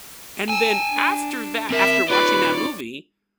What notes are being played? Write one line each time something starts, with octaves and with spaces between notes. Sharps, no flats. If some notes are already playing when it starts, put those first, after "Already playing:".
G5 G#5 E6
D4
C4 A#4 E5
D#4 F4 B4 C#5 D5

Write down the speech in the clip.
And then after that, after watching that movie,